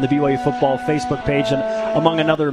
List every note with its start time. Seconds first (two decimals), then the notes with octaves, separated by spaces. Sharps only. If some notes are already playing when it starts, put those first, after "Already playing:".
Already playing: B3
1.11 B3
1.22 A3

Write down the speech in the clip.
the BYU Football Facebook page, and among another